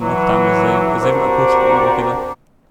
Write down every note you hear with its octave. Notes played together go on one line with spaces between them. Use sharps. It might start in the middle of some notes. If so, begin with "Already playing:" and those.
E3 F#3
A#3 C4 D4 F#4 G4 A#4